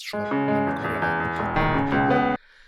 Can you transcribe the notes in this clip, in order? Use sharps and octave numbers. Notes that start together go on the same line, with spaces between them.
G#3
C#3
G#3
E2
E2
E2
E2
E1
D#3
C#3
C#2
B3